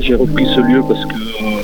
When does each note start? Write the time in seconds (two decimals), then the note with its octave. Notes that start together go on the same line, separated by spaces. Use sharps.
0.18 G#3
0.24 D#3
0.31 D4
0.37 C4
0.44 D4